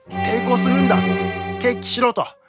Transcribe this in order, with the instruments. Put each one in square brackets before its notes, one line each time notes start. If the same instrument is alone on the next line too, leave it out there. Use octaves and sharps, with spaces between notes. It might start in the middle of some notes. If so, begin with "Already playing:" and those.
[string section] F#2 G4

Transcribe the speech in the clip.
抵抗するんだと決起しろと